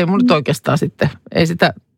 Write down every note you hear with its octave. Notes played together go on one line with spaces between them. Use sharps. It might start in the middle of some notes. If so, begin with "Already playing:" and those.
B3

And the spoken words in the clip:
ei mun nyt oikeastaan sitten, ei sitä,